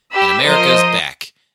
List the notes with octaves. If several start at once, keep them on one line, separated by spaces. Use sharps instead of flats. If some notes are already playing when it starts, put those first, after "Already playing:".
G4 B5 E6
F3 A#4 C5 D#5